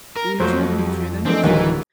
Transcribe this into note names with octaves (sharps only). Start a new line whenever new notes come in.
A#4
F2 F#3 F#4 C5
E3 F3 G#3 A3 C4 D4
D1 D#3 E3 F#3 A#3